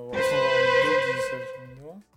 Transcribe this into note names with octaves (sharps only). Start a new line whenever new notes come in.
B4 C5